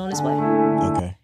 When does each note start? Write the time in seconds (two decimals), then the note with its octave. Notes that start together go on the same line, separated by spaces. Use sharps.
0.06 F#5
0.12 D3 G#5 A5
0.38 A3 E4
0.64 D3